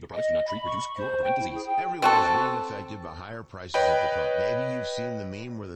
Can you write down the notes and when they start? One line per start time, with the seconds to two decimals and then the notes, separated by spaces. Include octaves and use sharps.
0.15 D#5
0.47 B5
0.66 C#6
0.97 C5
1.24 G5
1.39 E4
1.55 G#4
1.66 G5
2.02 C4 F#4 A4
3.74 B4 C#5 D#5 G5 B5